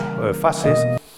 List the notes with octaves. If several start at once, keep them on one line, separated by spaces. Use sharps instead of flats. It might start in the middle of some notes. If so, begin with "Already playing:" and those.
Already playing: C#3 E3 G3 A#3 A#4
B2 A#3 D#5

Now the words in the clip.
eh, fases,